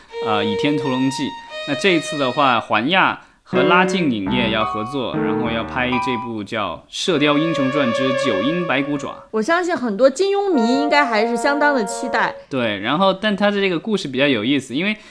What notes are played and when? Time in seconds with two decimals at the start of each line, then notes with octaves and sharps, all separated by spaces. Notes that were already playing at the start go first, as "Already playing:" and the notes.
0.10 A#4
0.82 A#5
1.49 D#5
3.53 F#3 E4 F#4 C5 D5
4.26 C2 A5
4.60 F#5 C#6 D#6
5.14 D#3 A3
5.46 D#2
5.92 G5 B5 D6 D7 D#7
7.13 C#5 D5
10.53 A#4 F5
11.07 A#3
11.89 C#5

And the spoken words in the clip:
呃，《倚天屠龙记》。那这一次的话，环亚。和拉近影业要合作，然后要拍这部叫《射雕英雄传之九阴白骨爪》。我相信很多金庸迷应该还是相当的期待。对，然后但他的这个故事比较有意思，因为